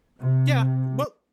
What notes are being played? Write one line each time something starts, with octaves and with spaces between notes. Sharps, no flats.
C3